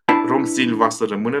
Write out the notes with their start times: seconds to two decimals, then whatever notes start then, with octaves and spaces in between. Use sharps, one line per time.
0.09 D4 E4 B4 A5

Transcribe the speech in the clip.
Rom Silva să rămână